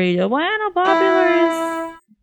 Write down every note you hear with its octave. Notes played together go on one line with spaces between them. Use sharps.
E4